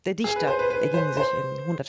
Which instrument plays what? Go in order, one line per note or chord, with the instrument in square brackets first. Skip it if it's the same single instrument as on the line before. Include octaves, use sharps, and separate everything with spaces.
[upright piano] G#4
B4
C5
B4
B4
C5
C5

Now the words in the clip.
der Dichter erging sich in 100